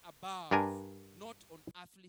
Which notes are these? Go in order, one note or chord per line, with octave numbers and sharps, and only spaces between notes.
G2 D4 A#4 G#5 A#5